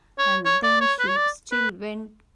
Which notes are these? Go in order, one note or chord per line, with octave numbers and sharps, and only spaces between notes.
C#5
C#5
D5
C#5
B4
C#5
D5
B4